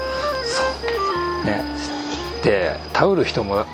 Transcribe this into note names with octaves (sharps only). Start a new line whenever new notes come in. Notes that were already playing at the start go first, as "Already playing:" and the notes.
Already playing: C5
D5
C5
A#4
C5
A#4
G4
F4
D4
D4
F4
A#4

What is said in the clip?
そう。ね。で頼る人も